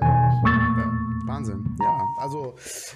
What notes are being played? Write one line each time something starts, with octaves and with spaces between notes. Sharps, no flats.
E2 B2 D#3 G#5
E2 A#2 A3 C#6 E6 A6
A#5